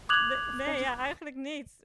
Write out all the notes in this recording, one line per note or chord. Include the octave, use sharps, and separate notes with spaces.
D6 D#6 F#6 G#6 F7 F#7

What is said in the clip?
Nee, het- ja, eigenlijk niet.